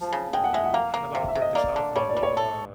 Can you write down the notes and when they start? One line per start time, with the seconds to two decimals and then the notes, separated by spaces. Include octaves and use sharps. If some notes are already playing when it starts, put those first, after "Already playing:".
Already playing: F3 A5
0.13 C#3
0.33 G#3 G5
0.44 F#5
0.53 G#3 E5
0.64 F#5
0.74 A#3 F5
0.94 A#3
1.14 C3 F5
1.28 E5
1.35 C3
1.41 D#5
1.55 A#3 D5
1.76 D3
1.96 G3 C#5
2.09 D5
2.17 G3
2.23 C#5
2.37 A4